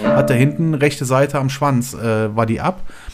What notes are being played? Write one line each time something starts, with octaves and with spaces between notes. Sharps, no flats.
A3 D4 D5 D#5